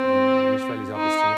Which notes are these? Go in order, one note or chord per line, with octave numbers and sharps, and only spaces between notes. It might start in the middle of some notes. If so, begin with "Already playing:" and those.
Already playing: C4
D#4